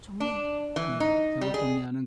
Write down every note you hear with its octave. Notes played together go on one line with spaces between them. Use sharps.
D4
E3
D#4
G3
G#4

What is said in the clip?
정리. 예, 작업 정리하는